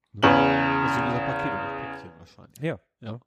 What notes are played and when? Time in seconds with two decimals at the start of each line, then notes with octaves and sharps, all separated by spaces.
0.23 E2 C#3 F#7